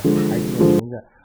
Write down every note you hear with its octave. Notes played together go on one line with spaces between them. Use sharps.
D3 F3 G#3
D3 F3 G#3